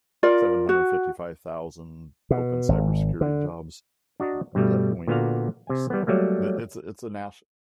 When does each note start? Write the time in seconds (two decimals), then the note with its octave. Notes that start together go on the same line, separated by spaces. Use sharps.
0.23 F4 A#4 D5
0.69 F#4
2.31 B2
2.69 G#1
3.21 D3
4.20 D4 F#4 D#5 A#5
4.55 G2 B2 G3 A3
5.07 A#2 D3 B3 F#4 F5 A#5
5.67 C3 G#5
5.90 G3 B3
6.07 F#3 G3 A3 A#3